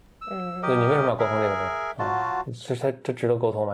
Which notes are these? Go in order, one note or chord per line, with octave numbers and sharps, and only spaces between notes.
E6
G4 A#4 D#5
G#4 A#4 E5
F#3 F4 F#4 A5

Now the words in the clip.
嗯，就你为什么要沟通这个东西啊？是它它值得沟通吗？